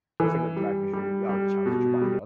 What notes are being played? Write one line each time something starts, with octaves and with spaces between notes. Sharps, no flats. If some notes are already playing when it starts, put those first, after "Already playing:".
E3
G3
G3
G3
B2
G3